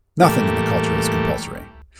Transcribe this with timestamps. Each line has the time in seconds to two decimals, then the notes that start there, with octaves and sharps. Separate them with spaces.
0.22 A2 E3 G3 A3 A#3